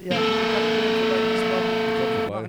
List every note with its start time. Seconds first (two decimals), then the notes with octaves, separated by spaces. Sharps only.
0.11 A#3 A4